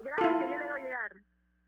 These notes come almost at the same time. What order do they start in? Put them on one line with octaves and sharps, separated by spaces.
A4 F4 E4